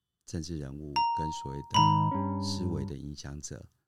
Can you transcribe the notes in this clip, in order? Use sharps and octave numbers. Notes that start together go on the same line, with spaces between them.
A#5
G#2 D#3 A#5 B5
G2 C#4